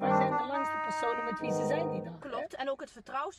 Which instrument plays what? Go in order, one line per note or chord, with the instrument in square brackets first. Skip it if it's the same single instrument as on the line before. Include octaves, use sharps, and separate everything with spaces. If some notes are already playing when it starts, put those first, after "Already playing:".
Already playing: [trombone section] G2 D#3 G3 C4
[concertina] D4
D4
D#4
[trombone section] G#2 D#3 B3 D#4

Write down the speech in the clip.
Wij zijn de langste personen met wie ze zijn die dag. Klopt. En ook het vertrouwen.